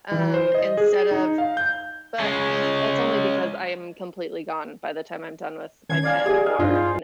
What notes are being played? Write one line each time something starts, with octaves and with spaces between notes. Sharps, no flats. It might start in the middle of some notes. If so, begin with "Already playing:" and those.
E3
C5
D#5
G#4
D#4
F5
G6
G#3 C#4
D#3 C#4 G#6 C7
D5 F5 G#5
G4 G#4 D#5
D#6 F6
G2 D4 D#4 F4
C5